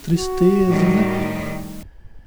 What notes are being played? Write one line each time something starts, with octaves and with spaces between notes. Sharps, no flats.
F#4
A2 D#3 G3